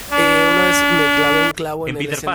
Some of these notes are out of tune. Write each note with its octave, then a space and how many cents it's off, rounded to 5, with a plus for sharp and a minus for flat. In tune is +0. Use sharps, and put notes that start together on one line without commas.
D4 -35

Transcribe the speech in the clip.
eh, una vez me clavé un clavo en, ¿En el Peter Pan?